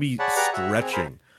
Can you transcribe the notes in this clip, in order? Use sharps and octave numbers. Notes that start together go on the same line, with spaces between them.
G#4 C#5 D5 F#5 A5 B5
G4 G#4 B4 D5 F#5 A#5
F#4 E5
C4 G#4
G#4 A#4 C5 B5